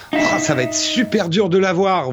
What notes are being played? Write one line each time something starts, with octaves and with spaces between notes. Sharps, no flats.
D#4 E5